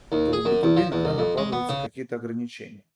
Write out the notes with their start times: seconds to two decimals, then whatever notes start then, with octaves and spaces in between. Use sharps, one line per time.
0.12 D#2
0.33 G#4
0.45 F#2
0.63 E2
0.77 F3
0.92 E2
1.05 C2
1.18 F2
1.37 G#3
1.52 B3
1.69 C#3